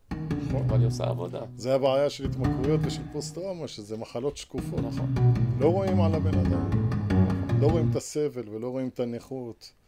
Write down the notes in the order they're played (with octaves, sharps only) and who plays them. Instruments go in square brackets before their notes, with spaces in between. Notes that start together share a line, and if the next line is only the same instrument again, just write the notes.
[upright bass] D#3
D3
C3
B2
C3
D3
D#3
D#3
D#3
C#3
C3
B2
A2
G#2
G2
F#2
F#2
F2
E2
A2
G#2
F#2
E2
A#2
A#2